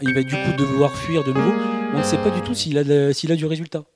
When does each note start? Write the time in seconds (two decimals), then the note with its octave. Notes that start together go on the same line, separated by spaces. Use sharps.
0.06 C3 G6 C#7
0.32 G3
0.58 C#5
1.35 G3 G#3 A#3 G#4
1.97 G2 C4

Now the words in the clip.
Il va du coup devoir fuir de nouveau. On ne sait pas du tout s'il a, s'il a du résultat.